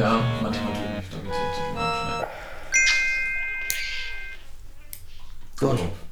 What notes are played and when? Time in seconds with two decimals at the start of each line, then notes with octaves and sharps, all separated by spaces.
0.13 D2 G#3 A#3 C#5
0.52 G#2
1.27 B4 G#5
1.75 A#3 E6
2.72 G6 C7 D#7